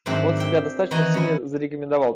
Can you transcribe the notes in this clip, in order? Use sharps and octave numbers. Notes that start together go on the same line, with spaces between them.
G#2 D#3 F#3 C4 D4 E5
E5 G5
D#3 E3 D#4 F#4 A#5
C#4 E4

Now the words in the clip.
он себя достаточно сильно зарекомендовал.